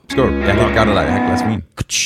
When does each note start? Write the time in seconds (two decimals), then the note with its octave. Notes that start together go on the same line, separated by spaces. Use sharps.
0.11 C#2 C#4
0.41 F#4 G4 D#5
0.66 A2 C#4 D#4
1.07 B3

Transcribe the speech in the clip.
Skål. Jeg kan Lock ikke gøre det der. Jeg har et glas vin.